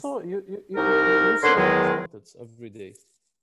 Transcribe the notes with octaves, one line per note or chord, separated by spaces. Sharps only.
C2 D#4 A#4
D3 A#4 B4 C#5 C6
E2 D#3 F#3 G#3